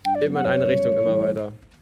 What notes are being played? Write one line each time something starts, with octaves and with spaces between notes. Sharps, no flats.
G2 G5
D5
F#3 B3
F#5
F#2 C#5
C#3 G3
A2
E3 G3